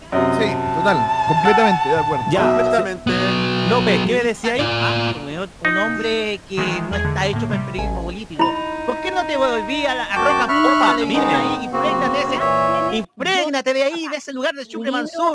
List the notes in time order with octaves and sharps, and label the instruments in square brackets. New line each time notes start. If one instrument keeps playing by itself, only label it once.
[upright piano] F#2 C3 [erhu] D#5
[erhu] A5
[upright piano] F#5 E6 A6
[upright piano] B1 B2 [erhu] E5
[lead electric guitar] F#3 B3
F4 D5
[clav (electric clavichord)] D#4
[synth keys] D#3 E3 G#3 A3 B3
E2 G#4 G#6
D3
A2 A#3
C3 G3
A1 G#5
[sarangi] D#4 [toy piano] E4 B5
[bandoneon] F#2 F#4 G5 A5 D6 G6
E5 B5 C#6 F6 F#6
D#3 G#3 B3 D#4
C#3 A#3 C4 F#4
A#2 E3 C#5 E5